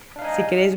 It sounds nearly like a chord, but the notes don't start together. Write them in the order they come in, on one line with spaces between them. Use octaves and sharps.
D4 F5 D#4 G#5 D#5